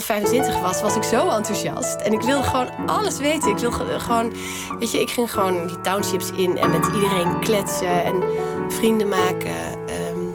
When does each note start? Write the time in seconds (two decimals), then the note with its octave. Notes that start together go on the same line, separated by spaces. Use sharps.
0.23 A2 E3 A4
0.39 F#5
0.55 A5
0.71 D5
0.87 A2 E3 B4
1.45 E5
1.51 A2 E3 D5
1.83 E5
2.15 A2 E3 B5
2.26 A5
2.36 F#5
2.48 A5
2.78 F#2 E3
3.43 F#2 E3 B5
4.06 F#2 F#3
4.70 F#2 F#3 D6
5.34 A2 F#3 E6
5.98 A2 F#3
6.62 E2 D3 F#3 D6
6.83 D6
7.05 B5
7.26 E2 D3 F#3 A5
7.68 D5
7.90 E2 D3 F#3 A4
8.06 B4
8.22 A4
8.38 F#4
8.53 E2 D3 F#3
9.18 A2 E3 A4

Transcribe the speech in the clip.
25 was, was ik zo enthousiast. En ik wilde gewoon alles weten. Ik wil ge- gewoon, weet je, ik ging gewoon die townships in en met iedereen kletsen en vrienden maken. ehm,